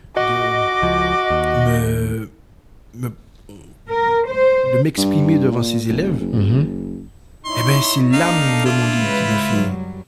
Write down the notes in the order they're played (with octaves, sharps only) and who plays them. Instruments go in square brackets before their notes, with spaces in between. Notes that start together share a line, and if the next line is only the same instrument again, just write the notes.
[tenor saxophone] F#4 [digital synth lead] D#5 [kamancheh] D6
[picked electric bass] C#2 F3
D#2
[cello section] A#4
C5
[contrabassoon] G2
A#2
F1
F#1
[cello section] D#4 E4 C#5 [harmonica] C6
[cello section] A#3 D4 A4 [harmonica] D#4 F5
[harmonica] E4 F4
[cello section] C#3 G#3 B4
F#2 F#3 G3